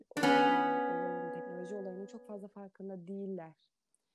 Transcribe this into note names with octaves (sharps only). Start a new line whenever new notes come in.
D4
B3 C#4